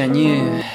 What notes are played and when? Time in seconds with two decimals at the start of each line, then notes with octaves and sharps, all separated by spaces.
0.10 B3
0.25 G#3
0.40 E3